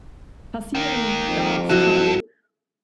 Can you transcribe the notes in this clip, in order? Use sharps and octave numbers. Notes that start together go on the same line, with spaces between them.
D#3 A#3
F2
G2 F#3 E4 F#4